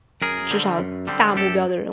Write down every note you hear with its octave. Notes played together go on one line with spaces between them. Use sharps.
F#2 G#4 A#4
D3 G3 C4
F#2
D3 G3 C4
F#2 G4 A4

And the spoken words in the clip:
至少大目标的人。